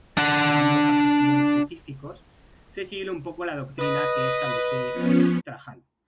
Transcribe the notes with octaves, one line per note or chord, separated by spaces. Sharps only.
D4 F#5
B4 D#5
F3 B3 C#4